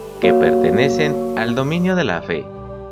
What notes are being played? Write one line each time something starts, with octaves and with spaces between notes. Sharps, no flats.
A#3 F#4 A#4 C#5 F5